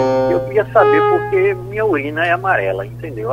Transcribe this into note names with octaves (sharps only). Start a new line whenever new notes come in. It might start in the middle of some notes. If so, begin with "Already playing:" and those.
Already playing: C3
G#4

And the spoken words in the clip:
Eu queria saber porque minha urina é amarela, entendeu?